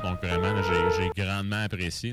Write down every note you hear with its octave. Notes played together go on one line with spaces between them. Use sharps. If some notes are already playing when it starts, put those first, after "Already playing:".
Already playing: D#5
A4
B4
A#4
A4
A#4
A4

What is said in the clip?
Donc, vraiment, j'ai grandement apprécié.